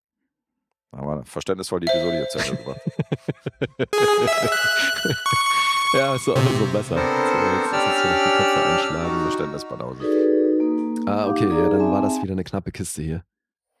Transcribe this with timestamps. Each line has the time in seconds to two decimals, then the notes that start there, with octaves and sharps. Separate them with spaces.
1.87 C5 E5
3.93 G#4
4.27 E5
4.52 F#6
5.26 C#6
6.36 C3
6.96 B3 C4 D4 A4 A#4 C5
7.73 C#4 D4 G4 D5 E6 F6
9.03 D#4 F#4
10.00 D#4 F#4 G#4 A4 B4 D5
10.45 D#4
10.60 A#3
11.22 D#4 G4 F5 F#5 D6
11.50 D#4 G#4 D5 A#5
11.79 C4 E5 G#5 A5